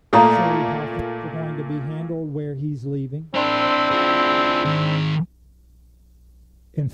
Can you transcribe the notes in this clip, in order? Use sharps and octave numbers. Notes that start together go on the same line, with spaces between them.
A#2 A3 A#3 A4 D5 A#5
C4 D4 E4 A#4 C5
F4 G#4
D#3 G#4